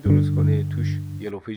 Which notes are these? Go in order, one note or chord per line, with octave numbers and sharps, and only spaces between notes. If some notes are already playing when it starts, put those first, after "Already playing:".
G2 D3